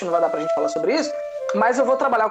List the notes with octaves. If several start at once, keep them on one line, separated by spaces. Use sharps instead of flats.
E5
D5
D5
C5
E5
E5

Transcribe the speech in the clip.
que não vai dar para a gente falar sobre isso, mas eu vou trabalhar o